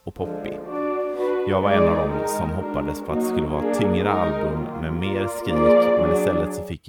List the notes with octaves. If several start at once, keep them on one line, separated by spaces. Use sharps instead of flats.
D3 F3 G#3
D4 F#4 D5
D4 F#4 B4
G#3 D#4 G#4 D5
D#3 G#3 D#4 A#4
G#3 D4 F#4 A#4
F#3 A#3 D#4 F#4
A#3 D4 G#4
G#3 D#4 A#4
D#3 F#3 A#3 F4
A#3 F4 A#4 D5
F3 A#3 F4 G#4 D5
F#3 D4 G#4 D5